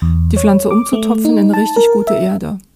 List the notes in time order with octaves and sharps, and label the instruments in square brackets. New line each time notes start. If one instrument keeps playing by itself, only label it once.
[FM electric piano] E2
C#5
D6
A3
D#4
A5
A#4
E5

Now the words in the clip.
die Pflanze umzutopfen in richtig gute Erde.